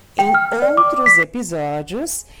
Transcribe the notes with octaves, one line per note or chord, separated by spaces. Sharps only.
G5
F6
D5
D6
B6